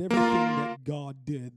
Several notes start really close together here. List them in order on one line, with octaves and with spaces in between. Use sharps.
A#3 A#4 F4